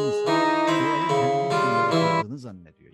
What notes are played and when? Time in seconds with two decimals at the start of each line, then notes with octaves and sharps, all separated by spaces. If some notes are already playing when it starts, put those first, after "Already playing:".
Already playing: G#3
0.27 E3 D#4
0.68 C4 E4
1.10 C#3
1.50 G3 F4
1.91 E3 E4